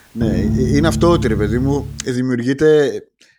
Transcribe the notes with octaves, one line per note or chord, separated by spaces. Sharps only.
G#1 C#2 A2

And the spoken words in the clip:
Ναι, ε, είναι αυτό ότι ρε παιδί μου δημιουργείται...